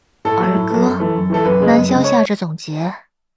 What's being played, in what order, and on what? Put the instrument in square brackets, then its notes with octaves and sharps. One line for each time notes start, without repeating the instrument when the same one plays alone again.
[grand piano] A2 A4
F#3 A3
A2
F#3 A3
F#2
E3 A3
F#2
E3 A3 A4
F#2 B4
C#3 G#3
F#2
C#3 G#3
C#5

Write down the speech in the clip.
儿歌，南萧下着总结，